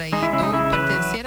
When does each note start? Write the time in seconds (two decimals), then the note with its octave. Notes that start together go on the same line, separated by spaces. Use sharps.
0.12 G#3 D#4
0.23 E4
0.33 C#3 E4
0.43 D#4
0.53 C#3 E4
0.73 E3 B4
0.93 F#3